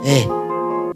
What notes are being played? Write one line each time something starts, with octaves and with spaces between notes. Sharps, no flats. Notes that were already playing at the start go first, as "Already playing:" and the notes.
Already playing: A#3 C5
F3 A#4
F3
G#4
F4
C5
A#3
G#3 C#5